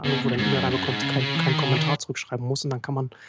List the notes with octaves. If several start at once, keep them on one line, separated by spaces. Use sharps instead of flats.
B2
G#2
F#2
F#2
G#2
C#3
C#3
E3
D#3
C#3
D#3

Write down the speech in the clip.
einen Anruf oder eine E-Mail reinbekommt, keinen kein Kommentar zurückschreiben muss und dann kann man,